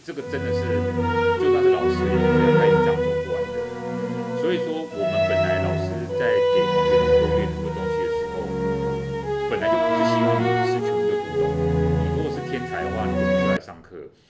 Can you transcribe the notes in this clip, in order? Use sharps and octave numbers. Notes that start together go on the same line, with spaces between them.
F#2 E3 B3 B4
A#4
F#4
E2 D#3 F#3 B3
A#4
B4
B2 F#3 A#3
B4
F#2 D#3 F#3 E5
B4
D#2 D#3 F#3
A#4
C#2 C#3 F#3
A#4
G#4
A#2 A#3 E4
F#4
G#4
E2 C#3 E3 G#3 B3
G#4
F#4
E2 C#3 F#3 B3
C#5